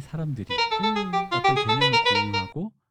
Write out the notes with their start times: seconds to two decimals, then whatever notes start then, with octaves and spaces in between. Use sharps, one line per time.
0.50 B4
0.58 A#4
0.71 A4
0.83 A4
0.95 G#4
1.13 G4
1.32 F4
1.44 G4
1.56 G#4
1.68 A4
1.81 B4
1.93 A#4
2.06 B4
2.15 A#4
2.34 A#4